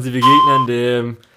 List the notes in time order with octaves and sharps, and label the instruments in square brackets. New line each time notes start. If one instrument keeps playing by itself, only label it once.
[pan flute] C6